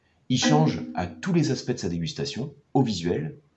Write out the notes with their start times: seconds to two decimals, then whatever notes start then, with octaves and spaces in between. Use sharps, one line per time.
0.43 A#3 B3 D#4 C5